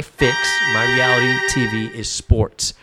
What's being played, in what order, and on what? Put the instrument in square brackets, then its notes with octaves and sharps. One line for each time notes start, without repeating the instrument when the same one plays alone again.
[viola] G4 A#5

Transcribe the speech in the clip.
fix, my reality TV is sports.